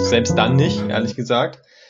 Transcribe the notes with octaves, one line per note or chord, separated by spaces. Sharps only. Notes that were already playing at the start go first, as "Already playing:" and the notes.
Already playing: F#2 B4
F3
G#2